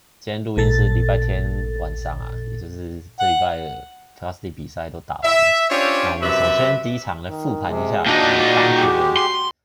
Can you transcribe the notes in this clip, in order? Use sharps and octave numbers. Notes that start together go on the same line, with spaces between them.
A1 A#2 A4 A6
F#5
E5
C#4 D4 F4 G4 C5 C#5
F#2 C3 B4 E5
D#3
C3 G#3
A#2 D4 D#4 F#4
D5
G#3 G4
C6